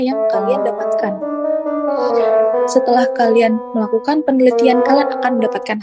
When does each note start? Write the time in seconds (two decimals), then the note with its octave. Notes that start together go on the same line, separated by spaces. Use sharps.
0.12 A3
0.33 G3
0.56 G#3
0.78 A3
1.00 D#4
1.22 D4
1.44 D#4
1.66 D4
1.87 C#4
1.98 B3
2.09 A#3
2.20 A3
2.31 A3
2.54 B3
2.76 C4
2.97 C4
3.20 B3
3.41 B3
4.51 A#3
4.73 B3
4.87 C#4
4.95 C4
5.39 B3